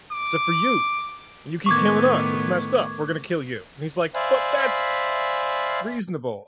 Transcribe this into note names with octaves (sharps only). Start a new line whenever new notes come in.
D6
A2 D#3 B3 C#6 D6 G#6
C5 D5 E5 F5 G#5 B5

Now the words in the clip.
except for you, and you keep killing us. It's messed up. We're gonna kill you." And he's like, "But that's reasonable.